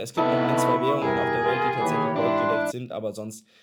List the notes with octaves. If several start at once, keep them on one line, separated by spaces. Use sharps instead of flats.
C3 B3 D#4 E4 A4 B4 A5
B5 C#6
E2 G2 G4 G#4 A#4
B3 F4
D#3 E3 A#3 G4 B4 C#5 B5
G#2 D4 E4 C6